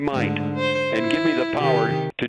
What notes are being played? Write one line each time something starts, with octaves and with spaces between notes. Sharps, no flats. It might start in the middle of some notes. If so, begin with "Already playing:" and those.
G#2 D3 A3
C5
E4
C3 D#3 G4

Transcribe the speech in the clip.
might, and give me the power to